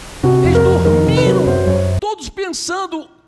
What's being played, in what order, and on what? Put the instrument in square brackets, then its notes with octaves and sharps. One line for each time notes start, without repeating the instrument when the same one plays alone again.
[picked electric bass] C3 [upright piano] F#4
[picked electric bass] F2
[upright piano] A#4
[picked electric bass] F2
[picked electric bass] D#3 [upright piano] A#4
[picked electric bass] C3
[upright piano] B4
[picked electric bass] F#3
[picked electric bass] F#2 [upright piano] C5
[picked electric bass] F#2 [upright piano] C#5